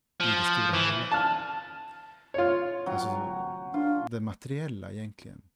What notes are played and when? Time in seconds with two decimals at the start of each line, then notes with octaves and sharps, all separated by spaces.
0.20 F3
0.74 E3
1.12 A5 F6
2.34 F4 C#5
2.86 F#3 G5 A#5
3.74 D4 F4